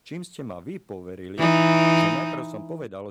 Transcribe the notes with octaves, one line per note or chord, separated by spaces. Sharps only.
E3 D#4